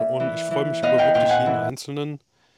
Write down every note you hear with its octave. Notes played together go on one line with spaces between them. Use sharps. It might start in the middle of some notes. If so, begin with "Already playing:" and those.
Already playing: A#3 D5 E5
E3
E3
B3 D#5 F5
F5 G5
A#2 F5 G5
F#5 G#5
E3